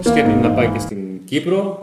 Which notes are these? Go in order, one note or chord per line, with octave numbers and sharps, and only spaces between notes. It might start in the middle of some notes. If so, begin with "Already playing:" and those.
E3 A#3
G#2
G#2
E3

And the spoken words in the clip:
Σκέφτεται να πάει και στην Κύπρο.